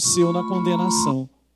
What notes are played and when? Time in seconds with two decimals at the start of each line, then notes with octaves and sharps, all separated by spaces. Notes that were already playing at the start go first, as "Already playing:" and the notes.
0.04 F4 C#6
0.21 A3 B5
0.38 F4
0.55 A3
0.65 A#5
0.71 F4 B5
0.88 A3 C6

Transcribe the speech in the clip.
seu na condenação.